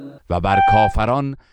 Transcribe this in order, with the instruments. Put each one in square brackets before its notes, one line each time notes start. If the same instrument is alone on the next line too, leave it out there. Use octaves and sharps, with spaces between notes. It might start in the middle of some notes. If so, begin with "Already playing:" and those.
[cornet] G5